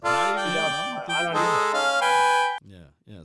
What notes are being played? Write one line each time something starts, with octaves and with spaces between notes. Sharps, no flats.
F4 A4 D5
D5 G5
G5
G#3 D#4 A4
C#4 F5
B4 G5 G#5